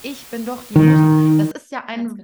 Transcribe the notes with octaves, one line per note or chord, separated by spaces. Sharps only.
D#3